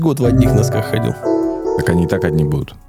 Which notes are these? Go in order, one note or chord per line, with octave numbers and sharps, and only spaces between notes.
A1 G#2 C3 D5 D#5 F5
F#4 G#4 B4 D5 E5 F#5
D5 E5 F#5 G5 B5
E4 F#4 A4 B4 C5 E5
F#4 A4 A#4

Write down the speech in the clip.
год в одних носках ходил? Так они и так одни будут.